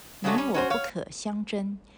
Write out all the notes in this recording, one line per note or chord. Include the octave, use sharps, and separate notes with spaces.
C#3 F#3 G#3 A3 D4
G3 C#4
C#4 F#4 C5
C#5 F5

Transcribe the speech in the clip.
：“你我不可相争，